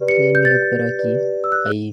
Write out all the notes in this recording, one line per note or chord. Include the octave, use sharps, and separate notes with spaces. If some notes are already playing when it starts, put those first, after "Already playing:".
Already playing: G4 B4 D5
C#7
G6
A6
G4 B4 D5
E6
F#6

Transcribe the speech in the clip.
tentando me recuperar aqui. Aí,